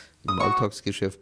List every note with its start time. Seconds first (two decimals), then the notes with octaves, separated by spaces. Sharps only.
0.28 D#6
0.40 F#4 C#5 C#6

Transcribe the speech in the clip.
im Alltagsgeschäft